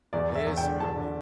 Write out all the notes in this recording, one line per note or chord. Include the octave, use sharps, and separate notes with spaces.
E2 D5
E2
E5
E2
G5
D3
E2 A5
D3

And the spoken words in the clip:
esse meu amigo,